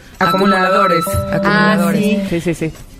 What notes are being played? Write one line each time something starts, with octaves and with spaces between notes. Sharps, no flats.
E6
G3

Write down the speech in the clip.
Acumuladores. Acumuladores. Ah, sí. Sí, sí, sí.